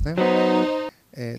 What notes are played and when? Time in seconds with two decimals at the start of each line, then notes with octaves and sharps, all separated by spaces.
0.18 F#3 B3 D#4 C5